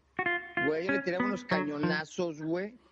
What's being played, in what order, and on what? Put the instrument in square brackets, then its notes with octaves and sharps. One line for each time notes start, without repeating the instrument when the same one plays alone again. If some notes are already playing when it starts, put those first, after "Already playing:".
[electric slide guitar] F#4
F4
F4
C#4
B3
F#3
F3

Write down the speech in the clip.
Güey, yo le tiraba unos cañonazos, güey.